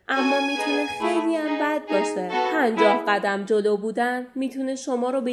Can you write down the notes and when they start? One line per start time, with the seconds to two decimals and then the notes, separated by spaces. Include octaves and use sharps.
0.13 C#4 F#4 A4 G#5
0.56 B3 D#4 G#4
1.00 A3 E4 G#4
1.44 D#4 G#4
1.87 D#4 G#4
2.30 B3 F#4 A4
2.74 B3 E4 G#4